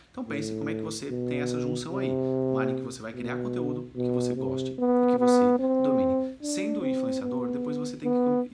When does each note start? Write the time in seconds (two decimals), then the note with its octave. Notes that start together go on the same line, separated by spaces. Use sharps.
0.28 A2
1.10 B2
1.91 C3
3.14 B2
3.96 B2
4.36 C3
4.78 B3
5.19 B3
5.59 C4
6.42 D4
6.82 C4
7.23 B3
8.04 B3